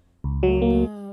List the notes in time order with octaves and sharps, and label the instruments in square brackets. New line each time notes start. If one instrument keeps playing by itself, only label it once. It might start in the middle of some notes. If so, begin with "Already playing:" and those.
[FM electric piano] C#2
F#3
A#3